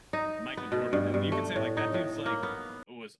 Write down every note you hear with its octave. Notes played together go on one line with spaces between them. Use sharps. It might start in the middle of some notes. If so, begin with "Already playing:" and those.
D#4
B3
B2
G2
G2
A3
A2
D#4
A2
A#3
B3